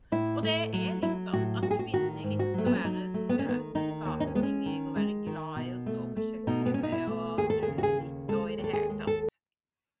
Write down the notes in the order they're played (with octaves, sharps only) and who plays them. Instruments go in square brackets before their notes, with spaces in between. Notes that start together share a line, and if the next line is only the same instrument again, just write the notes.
[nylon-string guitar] A2 E4
A3
F#3
F#3 E4
A2 F#4
A2 F#4
G#4
F#4
D#3 F#4
G#2
F#4
F#3 A3
B3
C#4
F#3 D#4
A3
B3
C#4
D#3 B3
D#3 D#4
D#2
D#4
C#4
G#3 B3
C#4
D#3
G#3
D#3
B2
A3
A3
B2 D#4
B3
B2 C#4
D#4
E4
A3
D#2 G#4
A4
G#4
C#3
F#4
G#4
D#2
G#3 A4
D#2
A4
G#4
G#3
A4